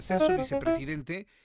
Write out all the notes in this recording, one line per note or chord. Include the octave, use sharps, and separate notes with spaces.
F#3
D#4
F#4
C4
C#4
E4